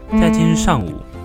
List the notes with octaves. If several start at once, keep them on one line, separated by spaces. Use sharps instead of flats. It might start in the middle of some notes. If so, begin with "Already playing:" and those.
A3